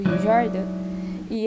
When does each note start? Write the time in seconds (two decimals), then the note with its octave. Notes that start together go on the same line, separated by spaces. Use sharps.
0.06 F#3 G#3 D#4 E4 C#5 D5